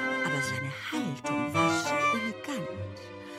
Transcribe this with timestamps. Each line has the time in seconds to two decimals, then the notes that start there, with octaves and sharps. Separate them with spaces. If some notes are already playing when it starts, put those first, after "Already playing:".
Already playing: C3 C4 C5
0.94 B2 B3
1.24 D3 D4
1.54 E3 E4 D5
1.69 F5
1.84 D3 D4
1.99 D5
2.15 C5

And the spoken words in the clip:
aber seine Haltung war so elegant.